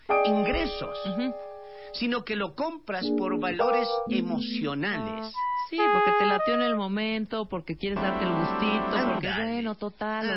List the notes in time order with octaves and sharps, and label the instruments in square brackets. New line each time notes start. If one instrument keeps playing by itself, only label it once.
[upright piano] G#4 D5 D#5 G5 D#6 D7
[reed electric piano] A#3 D4 G#4
A#4 B4 F5 G5 D6
A3 B3
[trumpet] A3
B5
G#4
D#5
[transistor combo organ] F#3 G3 A3 C4 D4 E4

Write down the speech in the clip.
ingresos, sino que lo compras por valores emocionales. Sí, porque te latió en el momento, porque quieres darte el gustito, porque bueno, total,